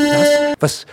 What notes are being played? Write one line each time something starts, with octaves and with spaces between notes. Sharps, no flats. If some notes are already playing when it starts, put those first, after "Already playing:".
Already playing: D4